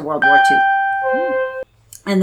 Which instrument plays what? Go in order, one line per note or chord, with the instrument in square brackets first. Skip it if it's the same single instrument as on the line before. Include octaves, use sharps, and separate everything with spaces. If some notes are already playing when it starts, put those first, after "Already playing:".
[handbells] G5 G6
[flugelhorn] C5